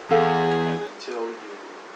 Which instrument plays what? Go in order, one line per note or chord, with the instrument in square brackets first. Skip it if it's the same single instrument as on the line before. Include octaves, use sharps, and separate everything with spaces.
[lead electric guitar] E2 [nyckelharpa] G#4 [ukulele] A4 F5 F#5